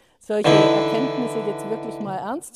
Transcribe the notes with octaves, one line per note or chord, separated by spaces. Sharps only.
D3 E3 D#4 E4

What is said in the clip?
solche Erkenntnisse jetzt wirklich mal ernst